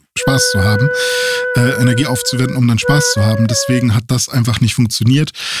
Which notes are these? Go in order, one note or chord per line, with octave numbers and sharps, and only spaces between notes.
B4
B4
C#5
D#5
C#5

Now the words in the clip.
Spaß zu haben, äh, Energie aufzuwenden, um dann Spaß zu haben. Deswegen hat das einfach nicht funktioniert.